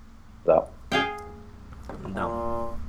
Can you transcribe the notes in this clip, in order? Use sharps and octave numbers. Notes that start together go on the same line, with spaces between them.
G#4 F5 G5
A#2